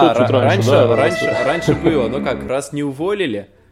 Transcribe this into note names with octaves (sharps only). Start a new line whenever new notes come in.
A2
E5
C#2